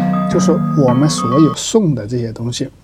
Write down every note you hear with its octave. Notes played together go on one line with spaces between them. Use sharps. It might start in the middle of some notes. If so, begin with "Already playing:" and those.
Already playing: D#3 F#3 B3 D#5 F5
D#6
D#3 F#3 A#3
F#3 B3 C#6
D#6
C#6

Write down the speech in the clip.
就是我们所有送的这些东西，